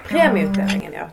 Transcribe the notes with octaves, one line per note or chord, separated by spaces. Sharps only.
G#3
G3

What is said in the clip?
Premieutdelingen, ja.